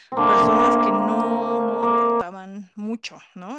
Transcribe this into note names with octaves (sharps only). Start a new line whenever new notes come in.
C4
D3 A3 A#3
A#3
A#3
A#3